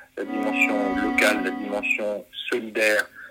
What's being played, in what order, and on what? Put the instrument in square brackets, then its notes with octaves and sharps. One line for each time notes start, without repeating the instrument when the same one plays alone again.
[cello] B3 C#4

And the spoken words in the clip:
la dimension locale, la dimension solidaire,